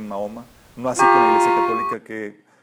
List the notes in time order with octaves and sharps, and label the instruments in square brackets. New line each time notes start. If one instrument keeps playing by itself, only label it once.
[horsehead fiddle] F4 [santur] G4 [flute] A#5 [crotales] C#6